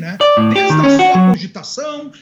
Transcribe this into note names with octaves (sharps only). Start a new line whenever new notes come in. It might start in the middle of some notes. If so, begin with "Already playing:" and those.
D5
A2
G4
D#3
C#4
F#4
F#3